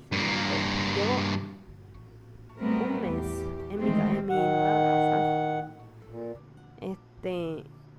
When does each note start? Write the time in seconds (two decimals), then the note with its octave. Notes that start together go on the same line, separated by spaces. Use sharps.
0.12 G2 A#3
2.58 F#3 G3 A3 B3 C4 A#4
3.05 E2 G4
3.79 D#3 E3 G#3 A3 C4
4.29 D#3 F#5
6.09 A#2